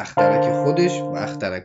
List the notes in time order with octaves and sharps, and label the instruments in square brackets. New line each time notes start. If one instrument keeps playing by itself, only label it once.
[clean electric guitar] D3 A#4 A5 [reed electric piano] C5 F5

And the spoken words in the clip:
اخترک خودش و اخترک